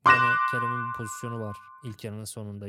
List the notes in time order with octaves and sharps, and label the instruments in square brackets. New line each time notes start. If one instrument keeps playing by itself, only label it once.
[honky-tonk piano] C6 D6 F#6 A#6 E7